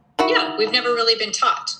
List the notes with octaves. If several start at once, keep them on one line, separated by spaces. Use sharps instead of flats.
D#3 E4 F#4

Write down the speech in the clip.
Yeah, we've never really been taught.